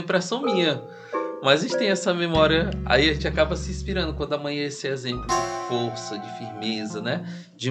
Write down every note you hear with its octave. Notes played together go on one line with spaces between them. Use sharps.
A4 A#4 C5 G#5
E4 G4 G#4 B4 C5 D5
F4 C5 D5
C#2 F#3
G#1 D#6
C4 F4 C#5 E5 F#5 G5
F3